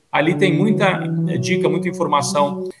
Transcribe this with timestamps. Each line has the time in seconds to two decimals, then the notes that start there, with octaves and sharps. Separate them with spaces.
0.24 D3
0.64 F#3
0.75 E3
1.17 E3
1.26 F#3
2.29 G3
2.46 F#3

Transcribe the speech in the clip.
Ali tem muita é, dica, muita informação